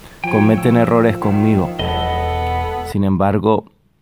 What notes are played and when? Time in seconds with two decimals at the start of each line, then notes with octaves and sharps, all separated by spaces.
0.24 F3 C#5 G5
0.58 E6
1.21 D#3
1.79 E1 B3 A4 D#5 F#5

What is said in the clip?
cometen errores conmigo. Sin embargo,